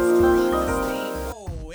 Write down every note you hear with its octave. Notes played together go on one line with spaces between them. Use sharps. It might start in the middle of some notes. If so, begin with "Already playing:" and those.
Already playing: A#2 F3 G4 C5 F5
D#4
C4 G5
C3
G3 D#5
C3 A#4